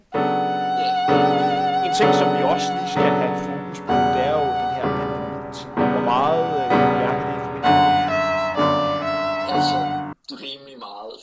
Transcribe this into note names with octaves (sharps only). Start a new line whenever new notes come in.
C#3 F#3 B3 D4 A4 F#5
C#3 F#3 B3 D4 A4
C#3 F#3 B3 D4 A4
C#3 F#3 B3 D4 A4
E1 E2 C#3 G3 B3 F#5
F#5
E1 E2 C#3 G3 B3 D5
E1 E2 C#3 G3 B3 F#5
E1 E2 C#3 G3 B3
G1 F#2 D3 F#5
E5
G1 F#2 D3 D5
E5
G1 F#2 D3 F#5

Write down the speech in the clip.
Ja. En ting, som vi også lige skal have fokus på, det er jo den her pandemitid. Hvor meget uh, kunne I mærke det i forbindelse med løbet? Altså, rimelig meget.